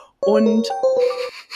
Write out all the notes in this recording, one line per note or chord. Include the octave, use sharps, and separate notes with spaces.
C#5
C#5
A#4
G5
C5
B4
D6